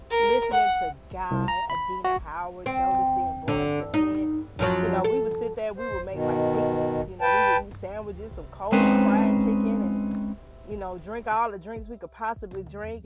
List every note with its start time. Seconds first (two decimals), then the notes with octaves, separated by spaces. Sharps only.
0.11 A#4
0.53 F#5
1.31 C2
1.48 A#5
1.70 B5
2.04 F#4
2.66 C4
3.48 D3
3.94 D#4
4.59 F#2 F3 F#3
5.04 A4
5.77 C5
6.10 B2 D#3
7.21 B4 G5 A5
8.72 G#3 C4 C#4 D#4 B4 C5